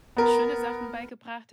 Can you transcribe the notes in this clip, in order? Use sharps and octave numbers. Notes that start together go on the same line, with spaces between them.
B3 A#4